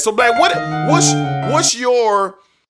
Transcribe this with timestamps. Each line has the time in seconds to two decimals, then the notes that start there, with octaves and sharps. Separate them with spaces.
0.19 F5
0.36 F5
0.54 D#3 D#5
0.71 F#5
0.89 D3 G5
1.07 G5
1.24 C#3 F#5
1.42 E5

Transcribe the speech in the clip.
So, Black, what what's What's your